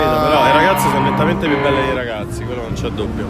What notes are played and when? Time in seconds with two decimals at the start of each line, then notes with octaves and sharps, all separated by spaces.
0.33 C2 A#5
1.47 D4 G#4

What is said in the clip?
capito, però le ragazze sono nettamente più belle dei ragazzi, quello non c'è dubbio.